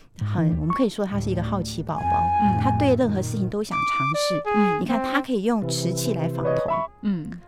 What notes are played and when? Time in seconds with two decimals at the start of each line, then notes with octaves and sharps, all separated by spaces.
0.21 G#2
0.38 E3
0.52 D#2
0.70 C#6
1.09 D2 A2 G3
1.94 F2 G#5
2.43 F2 A2 C3
3.04 F#2 A#2 D#3
3.73 D6
4.14 D5
4.46 G#4
4.89 C4
5.62 C3 E3
6.43 B4 C#5 D#5
6.68 E5 B5 C#6